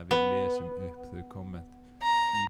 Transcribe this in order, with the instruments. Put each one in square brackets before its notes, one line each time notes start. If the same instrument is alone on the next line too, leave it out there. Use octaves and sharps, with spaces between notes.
[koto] B3
[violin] A#5